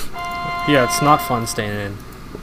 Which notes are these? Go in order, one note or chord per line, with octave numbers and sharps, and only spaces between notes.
F5 C6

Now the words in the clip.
Yeah, it's not fun staying